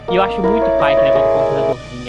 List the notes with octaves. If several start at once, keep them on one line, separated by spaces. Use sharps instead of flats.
A#3
E4 A#4
C#5
E4 D#5
C#5
G#3 D#5
E5
G#3